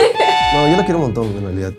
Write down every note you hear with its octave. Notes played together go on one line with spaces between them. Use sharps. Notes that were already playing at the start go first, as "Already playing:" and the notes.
F#5 A5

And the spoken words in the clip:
No, yo la quiero un montón en realidad.